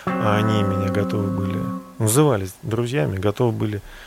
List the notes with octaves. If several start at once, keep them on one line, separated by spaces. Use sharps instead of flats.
F#3 C4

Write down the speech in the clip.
а они меня готовы были, назывались друзьями, готовы были,